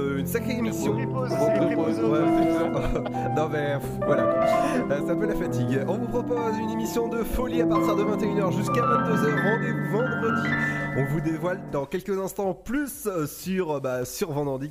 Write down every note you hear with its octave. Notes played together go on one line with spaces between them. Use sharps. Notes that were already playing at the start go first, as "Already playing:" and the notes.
Already playing: F2
C3
A3
E3
C3
G3
F4 E5
D4
A2
E3
E4 F5
B3
B2
B3
B2 G5
F4
C3
G3
D5
E4 E5
D5
C4 E5
F5
E3 C6
G3
E3
B3
B2
G3
F4
D4
G2 A5
E3
F4
B3
A2
E3
C4 C6
G3
E2
C3
C4 D6
E6
F3
G6
D3 G6
B6
G3 A6
D3
D4
F6
G2 G6
E6
D3 F6
B6
A6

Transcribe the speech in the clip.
une sacrée émission. préposes, préposés au Ouais, vois. non mais pff, voilà quoi. Euh, c'est un peu la fatigue. On vous propose une émission de folie à partir de 21h jusqu'à 22h. Rendez-vous vendredi. On vous dévoile dans quelques instants plus euh, sur euh, bah, sur vendredi.